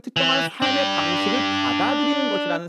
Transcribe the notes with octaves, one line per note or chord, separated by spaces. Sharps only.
E3
D4 G5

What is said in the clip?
특정한 삶의 방식을 받아들이는 것이라는